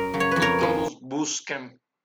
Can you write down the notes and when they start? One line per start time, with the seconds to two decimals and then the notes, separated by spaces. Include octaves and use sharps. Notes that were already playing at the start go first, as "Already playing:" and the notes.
Already playing: F#2 A#4
0.14 C#3 F#3
0.20 C#5
0.31 F2 B4
0.42 A#4 C#5
0.59 F3 G#3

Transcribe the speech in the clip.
Y todos buscan